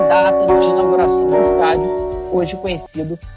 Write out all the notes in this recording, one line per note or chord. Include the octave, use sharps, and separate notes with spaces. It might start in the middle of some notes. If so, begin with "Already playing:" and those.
Already playing: C#4 F#4 D5
F#3 C#4 F#4
D4 A#4 E5